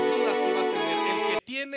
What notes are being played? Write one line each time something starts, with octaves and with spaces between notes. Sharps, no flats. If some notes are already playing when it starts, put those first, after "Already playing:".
Already playing: B3 D4 F#4 A4
A3 E4 G#4 G#5